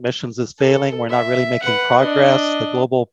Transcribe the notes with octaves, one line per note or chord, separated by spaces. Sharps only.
A4
E5
B4 F#5
D4 D#5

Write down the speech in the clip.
missions is failing. We're not really making progress. The global